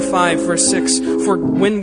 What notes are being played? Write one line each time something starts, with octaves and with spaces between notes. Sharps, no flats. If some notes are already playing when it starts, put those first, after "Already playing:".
Already playing: G#3 C#4 E4 C5
G#3 C#4 E4 C5
C4 E4 G#4
C4 E4 G#4
C3 D#3 A3 C4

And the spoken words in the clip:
5, verse 6 For when